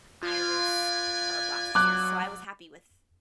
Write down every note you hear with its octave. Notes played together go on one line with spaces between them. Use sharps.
F4 B4 D5 G#5
F#3 D6 F#6